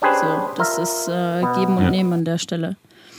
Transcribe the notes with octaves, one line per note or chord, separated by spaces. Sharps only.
C#4 D4 G4 G#4 B4 C5
F4 A#4 E5
B2 B3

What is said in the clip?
So, das ist äh, Geben und ja. Nehmen an der Stelle.